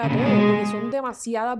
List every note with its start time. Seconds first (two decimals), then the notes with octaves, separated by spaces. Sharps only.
0.03 C#3
0.11 A#2
0.18 B2
0.25 G#3